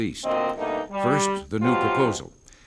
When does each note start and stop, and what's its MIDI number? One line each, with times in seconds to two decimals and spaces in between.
0.24 0.50 38
0.24 0.50 46
0.24 0.50 51
0.24 0.50 60
0.24 0.50 75
0.57 0.81 43
0.57 0.81 47
0.57 0.81 57
0.57 0.81 58
0.57 0.81 63
0.91 1.36 55
1.62 2.13 39
1.62 2.13 47
1.62 2.13 53
1.62 2.13 54
1.62 2.13 65
1.62 2.13 67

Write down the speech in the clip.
East. First, the new proposal.